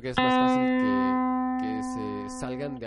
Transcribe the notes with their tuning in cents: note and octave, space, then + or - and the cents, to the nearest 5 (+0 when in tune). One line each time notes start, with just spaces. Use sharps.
C4 -45